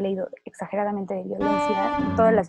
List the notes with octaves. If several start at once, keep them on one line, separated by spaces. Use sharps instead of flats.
D4
F#2